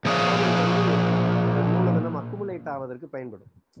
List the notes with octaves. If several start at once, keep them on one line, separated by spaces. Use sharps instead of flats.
A#2 F3 G#4 C#5 D5 F5